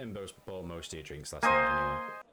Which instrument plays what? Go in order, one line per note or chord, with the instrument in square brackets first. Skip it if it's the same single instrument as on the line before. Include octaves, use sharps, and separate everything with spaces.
[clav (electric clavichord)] A#3 [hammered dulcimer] C5 D#5 G#5